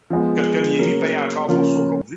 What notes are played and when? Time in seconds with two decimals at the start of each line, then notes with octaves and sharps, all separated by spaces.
0.10 F3 G#3 B3
0.79 C#3 F#3 A#3
1.47 C#3 F3 A#3 C#4 F4